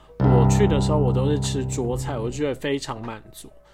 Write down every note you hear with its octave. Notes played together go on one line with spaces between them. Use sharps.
C2 G2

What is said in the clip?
我去的时候，我都是吃桌菜，我就觉得非常满足。